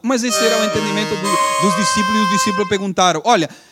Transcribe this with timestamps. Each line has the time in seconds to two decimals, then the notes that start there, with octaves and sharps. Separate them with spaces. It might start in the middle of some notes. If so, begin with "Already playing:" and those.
0.30 G3 D#5
0.71 D#3
1.24 C#5 D#5 C6
1.70 C5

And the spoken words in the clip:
Mas esse era o entendimento do, dos discípulos e os discípulos perguntaram: olha,